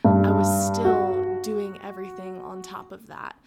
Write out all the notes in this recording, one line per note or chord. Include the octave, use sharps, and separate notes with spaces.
G2
F#4